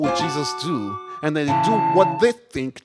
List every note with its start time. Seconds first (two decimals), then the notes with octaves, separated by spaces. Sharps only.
0.04 F4 C5 G#5 D6
0.19 F#4 A5 D6
1.48 C#3 E3 A5